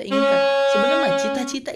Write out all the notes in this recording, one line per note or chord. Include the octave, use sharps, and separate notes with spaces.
C#4